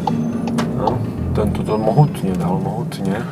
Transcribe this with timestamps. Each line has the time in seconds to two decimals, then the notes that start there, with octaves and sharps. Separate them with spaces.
0.07 A#3
0.33 A#3
0.65 B1
0.90 A1
1.04 F#1
1.17 E1
1.66 D3
1.83 B3
2.07 C#2
2.28 D#2
2.53 B1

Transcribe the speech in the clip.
No, tento to mohutne dal, mohutne.